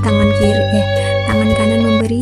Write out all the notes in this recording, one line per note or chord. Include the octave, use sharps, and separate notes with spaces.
C#5
C#5
C#5